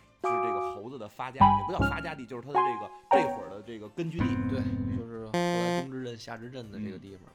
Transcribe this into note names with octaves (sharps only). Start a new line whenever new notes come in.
F#4 F5 G#5 D6 D#6 D7
G#1 G2 G3 G5 G#5 B5
C2 G#2 F3 G#3 C#4 F6
F#4 G#5 C6
B3 C#4 C#5 G5 A#5
F1 G#2 B3 C4
F3